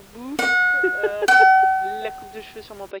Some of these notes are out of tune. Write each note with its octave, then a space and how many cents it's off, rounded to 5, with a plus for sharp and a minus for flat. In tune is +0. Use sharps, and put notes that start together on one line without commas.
F#5 -30
F#5 +45